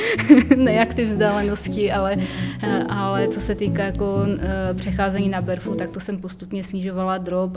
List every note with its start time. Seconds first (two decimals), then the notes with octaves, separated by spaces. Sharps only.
0.15 A2 A3
0.40 E2
0.65 E3 B3 F#4
0.90 E2
1.15 E3 B3 F#4
1.40 C#2
1.65 B2 F#3 C#4
1.91 C#2
2.15 B2 F#3 C#4
2.41 B2
2.66 B3 E4 A4
2.90 B2
3.15 B3 E4 A4
3.40 A1
3.65 A2 E3 C#4
3.90 A1
4.15 A2 E3 C#4
4.41 C#2
4.65 B2 F#3
4.90 C#2
5.16 B2 F#3
5.40 A2
5.65 A3 E4 B4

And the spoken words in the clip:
ne jak ty vzdálenosti, ale, ale co se týká jako eh, přecházení na berfu, tak to jsem postupně snižovala drop